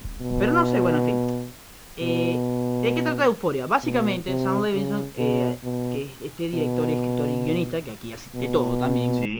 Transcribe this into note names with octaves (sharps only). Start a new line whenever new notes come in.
B2
B2
B2
C3
C#3
B2
B2
B2
B2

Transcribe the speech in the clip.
pero no sé, bueno, en fin. Eh, ¿De qué trata Euforia? Básicamente, Sam Levinson, eh, que es este director y escritor y guionista, que aquí hace de todo también, Sí.